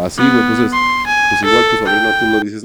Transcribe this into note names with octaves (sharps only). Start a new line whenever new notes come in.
B3
C6
G#5
A4
G5